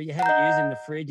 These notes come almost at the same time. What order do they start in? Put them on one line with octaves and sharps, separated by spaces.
F#5 A#5 G6 D#5